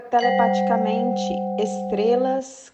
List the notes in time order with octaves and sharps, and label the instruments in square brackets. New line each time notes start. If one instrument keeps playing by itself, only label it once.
[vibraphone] G3 C5 F#5